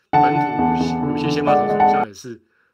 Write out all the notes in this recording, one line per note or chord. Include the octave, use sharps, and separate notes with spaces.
D3 F#5 A5
D3
E2
E2
D3
D3
G#3 D5 F#5
G#3
F#5 A5